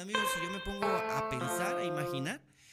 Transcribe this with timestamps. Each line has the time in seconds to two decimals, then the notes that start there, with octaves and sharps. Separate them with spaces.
0.15 C5
0.83 A3
1.41 F3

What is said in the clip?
amigos? Si yo me pongo a pensar, a imaginar,